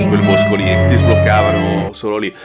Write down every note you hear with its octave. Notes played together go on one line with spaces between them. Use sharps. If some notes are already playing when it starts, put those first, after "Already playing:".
Already playing: G#2 E3 G3
E5
F#2 C#3 F3 E5
D#5
F2 D3 F3 E5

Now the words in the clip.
in quel bosco lì. Ti sbloccavano solo lì.